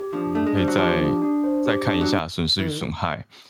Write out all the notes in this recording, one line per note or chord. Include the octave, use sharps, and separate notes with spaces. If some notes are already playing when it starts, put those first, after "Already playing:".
Already playing: G4
F3 D4
A3 D4
G#3
G3 C5
F#3
F3 G4
D4
D4
C5
G4
D4
F#3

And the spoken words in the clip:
我们可以再再看一下损失与损害。